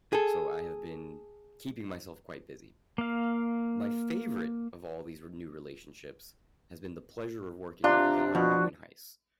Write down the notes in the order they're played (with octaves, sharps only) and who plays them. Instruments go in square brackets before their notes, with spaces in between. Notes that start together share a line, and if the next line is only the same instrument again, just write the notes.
[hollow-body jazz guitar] G#4 A4
[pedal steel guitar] A#3 F5
[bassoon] C3 [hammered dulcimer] D4 [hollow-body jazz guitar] F4 [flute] A#5
[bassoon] B2 [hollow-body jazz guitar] F3 [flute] F#4